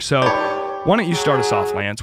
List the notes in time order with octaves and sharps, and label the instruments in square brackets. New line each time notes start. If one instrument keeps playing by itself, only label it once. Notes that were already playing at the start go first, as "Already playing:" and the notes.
[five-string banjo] G4 C#5 [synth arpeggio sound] D5 A5 B5
[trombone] F#3 [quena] G#4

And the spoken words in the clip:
So why don't you start us off, Lance?